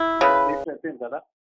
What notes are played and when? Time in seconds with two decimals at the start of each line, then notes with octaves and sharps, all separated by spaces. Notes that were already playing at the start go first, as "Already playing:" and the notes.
Already playing: E4
0.21 C#3 B4